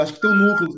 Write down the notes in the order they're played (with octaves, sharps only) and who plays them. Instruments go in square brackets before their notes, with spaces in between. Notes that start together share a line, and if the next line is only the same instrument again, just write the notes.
[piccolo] F6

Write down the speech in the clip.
Acho que tem um núcleo.